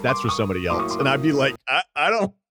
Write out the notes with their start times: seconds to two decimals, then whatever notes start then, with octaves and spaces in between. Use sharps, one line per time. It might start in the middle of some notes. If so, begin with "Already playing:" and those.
Already playing: G2 G3 A#3
0.08 C6 D6
0.29 C#6 D#6
0.70 A2 F#3 A#3 C6 D6
0.79 C#6 D#6
0.90 C6 D6
1.00 C#6 D#6